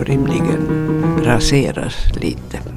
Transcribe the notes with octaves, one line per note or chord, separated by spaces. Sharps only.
C#3
E3
E3
D#3
D#3
D#3
E3
D#3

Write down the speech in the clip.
rimligen raseras lite.